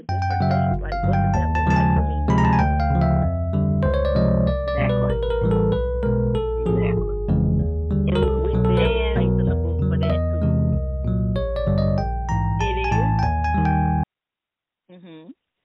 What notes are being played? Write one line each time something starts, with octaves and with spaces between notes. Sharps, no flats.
F#2 G5
G5
F#5
C#3 F#3 E5
F5
G1
F5
G2 D3 F#3
G5
D#2 A5
A5
C#3 F3 G#3 A5
G#5
D2
C3 F3 G#3 B5
A#5
A5
G#5
D2 G5
F5
C#3 F3
E5
F2
D3 G3
C#2 C5
C#5
D5
C3 F3 G#3 D#5
C2 D5
D5
B2 G3
B4
A1 A#4
B4
A#4
A2 E3 G3
A4
B1 B4
B2 G#3 A#4
A#1 A4
A2 F3 G#4
G1
F2 C#3 E3 G#3
D#2
D3 G3
A#4
C2 A4
B2 F#3
A4
B4
B1 A#4
B2 F#3
E2
C#3 F#3
E5
E2 D#5
C3 E3 G#3
C2
A#2 F#3
A1 C#5
D5
G2 D3 G3
D#5
A#1 G5
G#2 E3 A#5
A#1 A5
G#5
A2 E3 A5
G5
D#2 G#5
G#5
D#3 G3
G5